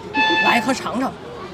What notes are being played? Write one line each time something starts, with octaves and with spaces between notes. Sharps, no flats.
A5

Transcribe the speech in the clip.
来一颗尝尝，